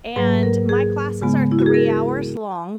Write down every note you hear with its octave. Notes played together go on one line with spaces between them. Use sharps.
G#2 F#3 A#3 B4
A#4
G#4
C#3 G#3 B3
E4
F#4
G#4
A#4